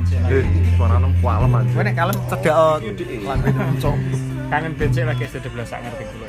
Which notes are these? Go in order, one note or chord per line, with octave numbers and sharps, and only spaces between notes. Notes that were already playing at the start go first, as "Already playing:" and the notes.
Already playing: F2
F2
B2
C3
C3
B2